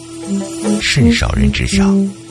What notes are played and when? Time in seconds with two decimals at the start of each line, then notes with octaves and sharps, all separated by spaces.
0.28 G3
0.64 G#3
1.00 A#3
1.37 G#3
1.73 G3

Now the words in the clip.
甚少人知晓，